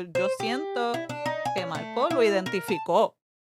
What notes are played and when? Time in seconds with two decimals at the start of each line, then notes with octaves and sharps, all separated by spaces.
0.15 C5
0.40 G4
0.94 E4
1.09 D4
1.26 D#4
1.45 G#5
1.58 C#4
1.75 A3
2.10 E4
2.46 A#4
2.68 A5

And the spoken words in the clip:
yo siento que Marco lo identificó.